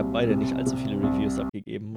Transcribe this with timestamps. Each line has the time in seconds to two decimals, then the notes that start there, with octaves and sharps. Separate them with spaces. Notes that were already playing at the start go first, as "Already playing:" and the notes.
Already playing: C2 A#2 F#3
0.29 C3
0.66 C3
1.03 C2